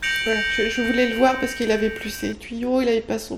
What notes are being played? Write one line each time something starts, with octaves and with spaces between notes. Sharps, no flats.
G6 A#6 C#7 D7 F7 F#7